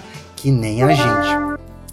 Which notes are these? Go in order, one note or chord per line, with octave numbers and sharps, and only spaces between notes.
G4
F5
D4